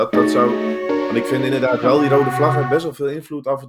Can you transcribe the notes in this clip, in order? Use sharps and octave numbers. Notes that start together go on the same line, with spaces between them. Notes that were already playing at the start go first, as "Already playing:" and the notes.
A3 D#4 F#4 G#4 C#5 A6
D4 A#4
C3 F#4